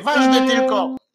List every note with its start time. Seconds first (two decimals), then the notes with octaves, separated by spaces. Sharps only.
0.15 C4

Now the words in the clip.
Ważne tylko